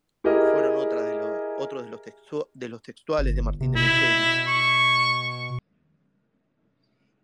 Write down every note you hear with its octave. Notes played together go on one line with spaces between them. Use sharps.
E4 G4 G#4 A#4 D#5
G1
C3
B2 E4
C#6